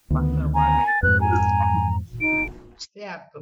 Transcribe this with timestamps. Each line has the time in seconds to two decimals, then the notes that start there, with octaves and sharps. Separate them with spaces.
0.11 D2 D#3 B3
0.54 G#5 A#5
0.87 A6
1.03 F2 G#2 B4 F#6
1.20 G#5 A#5
2.21 D#4 D7